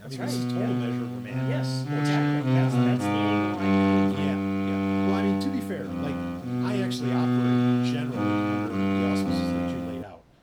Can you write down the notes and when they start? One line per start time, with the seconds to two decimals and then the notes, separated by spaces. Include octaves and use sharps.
0.16 B2
1.30 C3
1.88 D3
2.45 C3
2.73 B2
3.01 G#2
3.59 G2
4.15 G2
5.86 F2
6.44 B2
7.00 B2
8.14 G#2
8.71 G2
9.28 F2